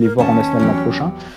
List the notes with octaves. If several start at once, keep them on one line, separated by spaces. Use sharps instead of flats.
A#4
D#2 B3 C#4 A5
E2 F#3 G4